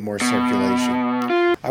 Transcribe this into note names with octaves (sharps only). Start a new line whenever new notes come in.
B2
F4